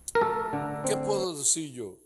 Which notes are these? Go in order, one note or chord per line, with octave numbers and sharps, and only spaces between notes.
A#4
A3 A4
D3
C4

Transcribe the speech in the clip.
¿Y qué puedo decir yo?